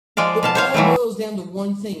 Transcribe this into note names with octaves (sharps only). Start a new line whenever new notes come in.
F3 G#3 D5 F5
B2 F5 A5
C5 C#5 F5
E3 F#3 G3 A3